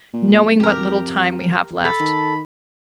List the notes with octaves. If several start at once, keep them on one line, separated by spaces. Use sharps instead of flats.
A#2
F2 G4 A#4
A4 B5
D#3